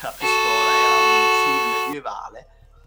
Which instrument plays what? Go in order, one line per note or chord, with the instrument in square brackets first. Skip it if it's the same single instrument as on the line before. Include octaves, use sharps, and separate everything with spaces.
[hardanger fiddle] F#4 A4